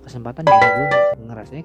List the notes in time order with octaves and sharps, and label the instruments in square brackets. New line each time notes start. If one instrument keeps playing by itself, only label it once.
[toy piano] D5 G5 [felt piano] B5
[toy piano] B4 [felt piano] B6
[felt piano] D5